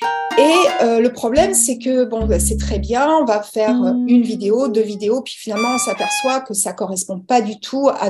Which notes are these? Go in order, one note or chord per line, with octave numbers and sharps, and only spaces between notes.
A#4 G5
D#4 F4 A#5
D5 A5 C#6
E4 F4 F5 F#5
A#3
C#2
B3
G#4
D6
G#5